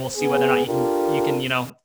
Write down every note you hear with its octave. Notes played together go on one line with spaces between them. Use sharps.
B3 G#4
D4 F4 G4 A4 A#4